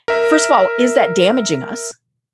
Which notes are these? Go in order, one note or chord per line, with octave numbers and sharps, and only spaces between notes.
A#4 E5